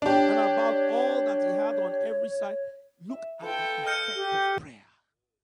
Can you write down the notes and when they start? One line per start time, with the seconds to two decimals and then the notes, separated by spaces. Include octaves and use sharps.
0.02 D4 G4 C#5
3.10 E5
3.42 F4 A4 B4 G5
3.87 D#5 F6 G6 C#7
4.15 G4